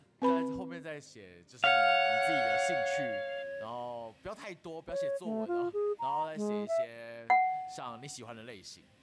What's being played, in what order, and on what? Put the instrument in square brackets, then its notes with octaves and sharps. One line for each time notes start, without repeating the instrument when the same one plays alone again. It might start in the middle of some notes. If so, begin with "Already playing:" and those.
[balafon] C4 B4 B5
[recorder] C#5 [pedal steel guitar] F5 [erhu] F#5
[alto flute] C#5
A3
F4
G#4
A#5
G#3
E5
[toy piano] F#5